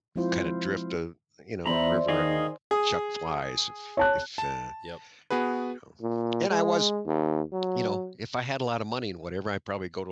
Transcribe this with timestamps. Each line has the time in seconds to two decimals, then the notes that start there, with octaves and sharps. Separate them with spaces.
0.16 F3 G#3 C4 E4 F4 C5
1.66 E2 C5 D5 E5 A#5 B5
2.08 D#3 G#4 D#5 F5
2.71 G#4
3.97 C#5 A5 F#6
4.38 A5
5.30 B3 F#4 G#4 B4
6.02 A#2
6.49 G#3
7.06 D#2
7.52 F#3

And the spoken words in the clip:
kind of drift a you know a river and chuck flies if if uh, Yep. you know. And I was, you know, if I had a lot of money and whatever, I'd probably go to